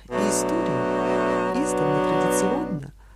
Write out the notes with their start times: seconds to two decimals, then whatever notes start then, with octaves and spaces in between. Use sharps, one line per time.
0.11 B2 F#3 A3 D4
1.53 B2 F#3 B3 D4